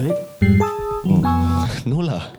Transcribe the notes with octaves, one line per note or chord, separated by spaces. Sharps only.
D5
F2 G#2 G3 C7
G#4 A5 D#6 E6
D#3 F#3
F2 B3 G#5 C#6 E6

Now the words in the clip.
hurt? Oh, no lah.